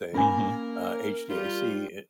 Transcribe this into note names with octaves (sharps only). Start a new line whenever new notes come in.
A#3 C#4 A#4 G#5
G3 F4